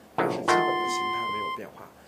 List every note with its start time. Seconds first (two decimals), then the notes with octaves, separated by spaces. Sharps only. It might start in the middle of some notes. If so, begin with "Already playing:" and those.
0.18 A#1 A2 F#3
0.48 D#3 G#3 A3 F4 F#5 C6 A6